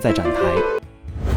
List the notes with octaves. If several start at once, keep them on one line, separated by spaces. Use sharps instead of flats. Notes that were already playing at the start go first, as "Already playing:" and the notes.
Already playing: C5
E4
F4 D5
G4 C5
A4 B4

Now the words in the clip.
在展台。